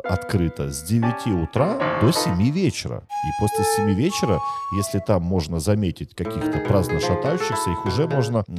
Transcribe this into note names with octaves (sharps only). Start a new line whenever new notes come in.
B3 F5
C#4 G4 D5 G#5 A5
C2 B2
A1 D#2 C3 C4 C#5 C#6
D#4 F4 A4 B4 D#5
G#5
A4
G#5 C#6
E5
A2
D#3
G#4
B2
G#4
F3
F#4
A4
E4
B2
C#3